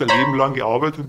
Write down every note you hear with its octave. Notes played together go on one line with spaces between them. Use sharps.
C5 C#5 A#5 B5